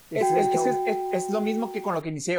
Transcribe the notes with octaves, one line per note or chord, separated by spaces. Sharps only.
F#4 G5